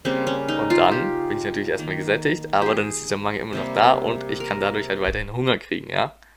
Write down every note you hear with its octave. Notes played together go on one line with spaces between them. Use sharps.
C#3 G3 A#3 C4
C#4
D#4
F4
G4
D#3 A#3
G4 G#4
C3 G3 A#3
A#4